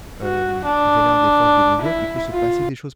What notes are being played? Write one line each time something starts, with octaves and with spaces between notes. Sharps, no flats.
F#4
D4
E4
F4